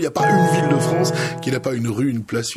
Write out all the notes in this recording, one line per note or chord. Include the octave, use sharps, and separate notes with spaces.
B2 D3 E3 A4 G#5 G#6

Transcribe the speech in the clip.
Il n'y a pas une ville de France qui n'a pas une rue, une place,